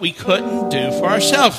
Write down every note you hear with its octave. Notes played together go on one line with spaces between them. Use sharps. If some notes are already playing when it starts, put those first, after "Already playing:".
G3 B3
A#3
B3
F#3
D3
D3
E3 G3
B3